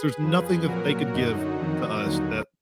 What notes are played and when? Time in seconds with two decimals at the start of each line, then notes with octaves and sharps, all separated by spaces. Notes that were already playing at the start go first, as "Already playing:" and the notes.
Already playing: G#4 B4
0.22 F2 F3
0.67 A#2 F#3 F#4 A#4
1.13 F#2 D3 F#3 D#4 F#4
1.59 F2 D#3 F#3
2.06 D#2 D3 F#3